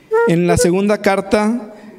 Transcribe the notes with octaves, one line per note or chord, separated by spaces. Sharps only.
A4
A#4
A4
B4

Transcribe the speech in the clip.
en la segunda carta